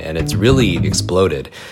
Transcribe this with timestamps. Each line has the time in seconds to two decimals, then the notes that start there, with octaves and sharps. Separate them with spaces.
0.19 D3
0.32 G#2
0.49 F#2 C3
0.60 C#2
0.76 A1 G2
0.92 G#1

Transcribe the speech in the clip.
and it's really exploded.